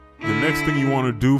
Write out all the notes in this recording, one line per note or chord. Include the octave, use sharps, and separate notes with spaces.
D3 E4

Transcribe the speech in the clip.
the next thing you want to do